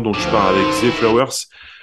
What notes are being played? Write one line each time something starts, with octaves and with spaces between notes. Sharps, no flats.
D2 A2 F3 D4 D6
C#4 B4
C5
D3 D#4 A#4 B5
D#3 E3 E4 F#4
D2 G#4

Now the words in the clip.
Donc, je pars avec Zay Flowers,